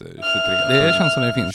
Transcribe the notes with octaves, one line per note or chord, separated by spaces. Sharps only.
E5 F6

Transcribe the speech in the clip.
eh, 23 Det punk- känns som det finns.